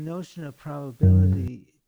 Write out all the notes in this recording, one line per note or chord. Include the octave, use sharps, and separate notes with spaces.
F#2